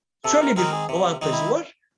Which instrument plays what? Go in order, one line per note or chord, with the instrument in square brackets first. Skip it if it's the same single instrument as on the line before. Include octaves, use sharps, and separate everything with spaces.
[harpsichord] C3 [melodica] A4
[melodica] A#4
[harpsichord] D#3 G#3 C4 [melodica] A#4
[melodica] G#4
[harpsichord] C3
D#3 G#3 C4
[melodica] E4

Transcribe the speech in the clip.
şöyle bir avantajı var.